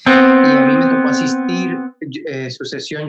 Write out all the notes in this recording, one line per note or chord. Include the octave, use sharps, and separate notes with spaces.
B3 C4